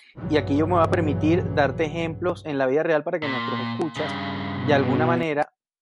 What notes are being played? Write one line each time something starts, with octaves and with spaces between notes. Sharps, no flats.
A#1 G2 C#3 E3 F#3
A#2
G2 C#3
B2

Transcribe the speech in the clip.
Y aquí yo me voy a permitir darte ejemplos en la vida real para que nuestros escuchas de alguna manera